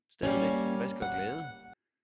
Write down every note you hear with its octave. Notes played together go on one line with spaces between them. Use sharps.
G3 A#3 C#4
F#5